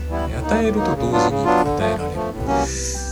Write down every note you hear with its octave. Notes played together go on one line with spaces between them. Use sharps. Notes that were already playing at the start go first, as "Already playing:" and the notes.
E3 G3 B3 E4
A2
F#3 A#3 D#4
A2
F#3 A#3 D#4
C#3
F#3 B3 D4 F4
C#3
F#3 B3 D4 F4
D3
F3 A3
D3
F3 A3
A2
F#3 A#3 C#4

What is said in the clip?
与えると同時に与えられる。